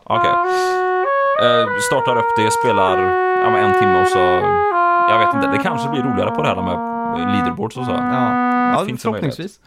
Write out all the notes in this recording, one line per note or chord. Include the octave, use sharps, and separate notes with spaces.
F4
F#4
C#5
D#5
B4
A#4
F#4
F#4
G#4
F4
C#4
A#3
B3
A#3
A#3
B3
B3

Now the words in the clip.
Okej. Eh, startar upp det, spelar ja, en timme och så... Jag vet inte, det kanske blir roligare på det här med leaderboards och så. Ja, ja Finns förhoppningsvis.